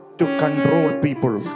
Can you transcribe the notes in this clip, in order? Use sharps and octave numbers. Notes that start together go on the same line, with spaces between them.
C#4
C#4